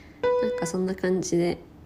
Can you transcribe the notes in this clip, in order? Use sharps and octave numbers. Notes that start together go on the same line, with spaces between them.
B4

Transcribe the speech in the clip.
なんかそんな感じで